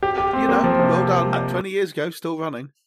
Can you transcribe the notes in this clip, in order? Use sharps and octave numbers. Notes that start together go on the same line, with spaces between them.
G4
G4
C4
A#3
F3
C3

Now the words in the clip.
you know, well done. I- Twenty years ago, still running.